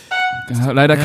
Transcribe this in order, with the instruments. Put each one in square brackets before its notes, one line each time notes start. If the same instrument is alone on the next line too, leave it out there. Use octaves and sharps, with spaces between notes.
[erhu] F#5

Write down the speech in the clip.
Ja, Leider Ja.